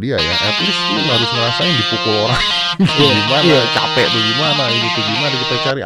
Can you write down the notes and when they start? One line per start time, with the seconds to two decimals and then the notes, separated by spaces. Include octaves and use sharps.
0.19 G#3
0.32 A#3
0.47 G#3
0.59 F3
0.97 D#3
1.09 G#3
1.22 A#3
1.35 G#3
1.47 F3
1.61 F3
2.40 G#3
2.51 F3
2.89 D#3
3.00 F3
3.09 D#3
3.28 D#3
3.36 F3
3.44 D#3
4.05 F3
4.44 A#3
4.56 G#3
4.69 G#3
4.82 F3
4.95 D#3
5.08 C#3
5.15 F3
5.20 D#3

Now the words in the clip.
dia ya. At least lu harus ngerasain dipukul orang Iya, gimana, iya. capek tuh gimana, ini tuh gimana. Kita cari